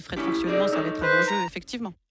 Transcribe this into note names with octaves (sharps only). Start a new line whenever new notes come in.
C#4 E4 G4
D#4 G#4 D5
D#4 A4 C#5
B4 C5
A#5